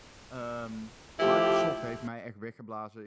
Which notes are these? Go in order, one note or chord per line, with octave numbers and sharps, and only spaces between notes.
F3 A3 E4 G4